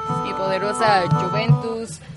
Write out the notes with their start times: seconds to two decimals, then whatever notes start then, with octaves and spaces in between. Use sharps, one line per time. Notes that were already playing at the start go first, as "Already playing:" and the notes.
Already playing: A4
0.08 B3
0.26 D4
0.44 B3
0.62 B3
0.79 F#4
0.97 D4
1.14 B3
1.32 B3
1.49 B3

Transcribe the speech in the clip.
mi poderosa Juventus,